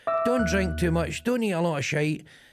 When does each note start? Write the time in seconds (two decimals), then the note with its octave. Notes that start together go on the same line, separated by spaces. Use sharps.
0.07 E5 D6 E6
0.39 D#2 F#6